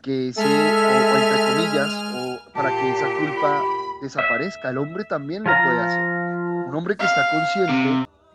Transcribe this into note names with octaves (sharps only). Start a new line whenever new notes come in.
G#3 A4 E5 G#5 F6
A#2 G4 A5
B5
E5
F3 F4 F5 A#5
F5
C3